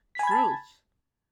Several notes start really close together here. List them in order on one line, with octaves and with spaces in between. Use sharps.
B6 G#5 B5 G#6 A5